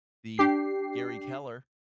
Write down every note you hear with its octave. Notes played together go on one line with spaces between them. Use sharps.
D4 G4 C7